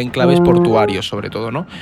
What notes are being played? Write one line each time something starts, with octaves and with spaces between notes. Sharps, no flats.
F3
G#4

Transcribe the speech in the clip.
enclaves portuarios, sobre todo, ¿no?